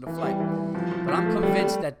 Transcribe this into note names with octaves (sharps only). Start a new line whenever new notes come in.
E3
G3
E3
E3
F3
F3
F3
A3
G3
G3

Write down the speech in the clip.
the flight but i'm convinced that